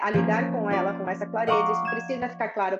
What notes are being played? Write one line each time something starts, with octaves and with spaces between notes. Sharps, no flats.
F3 A#3 C#4
F4 D5
D#5 F5 F#5 A#5 C#6 D6
G#6 E7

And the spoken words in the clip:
a lidar com ela com essa clareza, isso precisa ficar claro